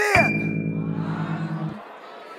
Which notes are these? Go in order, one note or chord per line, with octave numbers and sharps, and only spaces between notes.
A1 D#3 E3 G#3 A3 D7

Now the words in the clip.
in.